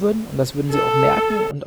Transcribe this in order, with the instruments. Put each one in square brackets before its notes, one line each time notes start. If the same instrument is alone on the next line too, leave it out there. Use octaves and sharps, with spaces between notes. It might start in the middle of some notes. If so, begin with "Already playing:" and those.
[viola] A4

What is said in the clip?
würden und das würden sie auch merken und